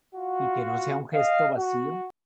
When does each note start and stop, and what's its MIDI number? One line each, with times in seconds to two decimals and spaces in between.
0.14 0.99 65
0.14 0.99 66
1.14 1.49 75
1.14 1.49 77
1.57 2.07 66